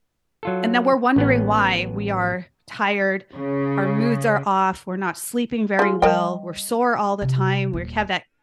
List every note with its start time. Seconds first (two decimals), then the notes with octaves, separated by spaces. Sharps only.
0.43 F#3 F4 A4
1.16 A1 B3 C#4
3.36 C#3
5.79 G#3 F4
6.02 G3 A#4 D#5 G5
7.22 C3
7.73 D#1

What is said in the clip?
And then we're wondering why we are tired, our moods are off, we're not sleeping very well, we're sore all the time, we have that,